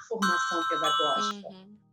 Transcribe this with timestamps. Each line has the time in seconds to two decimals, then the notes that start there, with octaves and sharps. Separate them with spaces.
0.22 C6 D6 E6 F#6 G6
0.62 E6
0.84 D6 E6 F#7